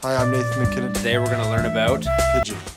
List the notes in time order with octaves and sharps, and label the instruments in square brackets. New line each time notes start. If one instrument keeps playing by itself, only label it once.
[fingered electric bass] A#2 [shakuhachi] D5
[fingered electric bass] G3 D4
[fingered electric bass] A2 [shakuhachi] E5
[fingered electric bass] E3 A3 D4
[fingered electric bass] C2 [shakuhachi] E5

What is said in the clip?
Hi, I'm Nathan McKinnon. Today we're going to learn about Pigeon.